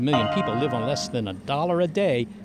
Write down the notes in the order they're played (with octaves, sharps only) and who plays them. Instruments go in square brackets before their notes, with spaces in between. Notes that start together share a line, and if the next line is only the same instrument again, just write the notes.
[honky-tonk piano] G1 D#5 F5 C6 F#7